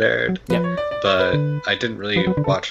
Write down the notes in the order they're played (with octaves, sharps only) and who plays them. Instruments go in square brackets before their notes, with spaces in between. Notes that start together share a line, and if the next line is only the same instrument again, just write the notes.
[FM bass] F#3
[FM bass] F3 [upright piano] B4
[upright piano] C#5
D5
D5
C#5
B4
[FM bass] D3
[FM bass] F3 [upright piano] B4
[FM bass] F#3
[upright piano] B4
[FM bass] D3
[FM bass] C#3 [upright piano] A4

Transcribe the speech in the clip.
aired, yep. but I didn't really watch